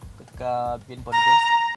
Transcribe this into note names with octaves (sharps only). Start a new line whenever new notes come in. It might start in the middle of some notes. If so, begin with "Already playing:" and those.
A#5